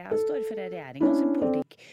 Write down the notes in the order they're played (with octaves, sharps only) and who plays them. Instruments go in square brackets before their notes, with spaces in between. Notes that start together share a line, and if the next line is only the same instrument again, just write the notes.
[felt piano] A4
C#4 D4 E4
C4 A4 D5